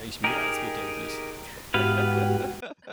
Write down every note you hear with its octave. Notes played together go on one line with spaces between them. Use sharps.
D#4 G4 G#4 A#4
G#2 B3 E4 F#4 G4 B4 F5